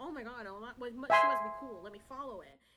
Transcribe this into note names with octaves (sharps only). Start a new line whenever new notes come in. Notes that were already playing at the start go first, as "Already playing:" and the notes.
E5 G#5 C6